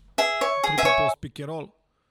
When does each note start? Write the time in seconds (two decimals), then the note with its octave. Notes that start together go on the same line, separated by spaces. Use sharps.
0.18 G#4 E5
0.41 C#5
0.64 G#4
0.78 E5 G#5
0.85 C#5